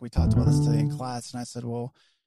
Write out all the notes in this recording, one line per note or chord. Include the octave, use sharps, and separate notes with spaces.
E2
A2
B2
D3